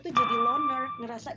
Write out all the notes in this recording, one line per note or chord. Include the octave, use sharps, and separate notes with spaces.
D6